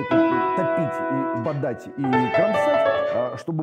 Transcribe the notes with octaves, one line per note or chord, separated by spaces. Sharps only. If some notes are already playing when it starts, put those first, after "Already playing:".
Already playing: B4
E4
F#4
G4
A4
E5
D5
E5
C#5
D5